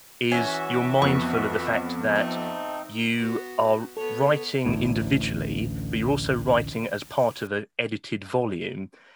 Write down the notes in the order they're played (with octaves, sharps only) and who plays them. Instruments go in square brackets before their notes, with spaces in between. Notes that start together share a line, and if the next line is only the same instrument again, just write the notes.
[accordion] E3 F#4 E5 [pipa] C#4
[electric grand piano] F2 B3 [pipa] C#6
[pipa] A3 [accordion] C4 D#4
[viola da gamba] B3 F#4
[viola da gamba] B3 C#5 [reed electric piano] A4
[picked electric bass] A1 D2 A2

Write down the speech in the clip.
is you're mindful of the fact that you are writing individually, but you're also writing as part of an edited volume.